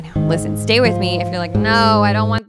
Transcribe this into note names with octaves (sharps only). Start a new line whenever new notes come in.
G#2 D#3
F3
G#2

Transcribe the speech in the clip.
know. Listen, stay with me if you're like, no, I don't want